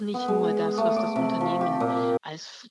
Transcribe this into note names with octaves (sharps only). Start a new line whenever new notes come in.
B3
G#3
A3
D6
C3
F3
G4
A#2